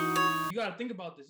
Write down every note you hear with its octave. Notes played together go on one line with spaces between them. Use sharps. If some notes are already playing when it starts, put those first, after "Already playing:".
Already playing: E3 D#4 F#4
C#5